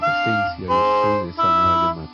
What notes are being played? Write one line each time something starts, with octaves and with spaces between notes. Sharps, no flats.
F5
G#4 C5
E4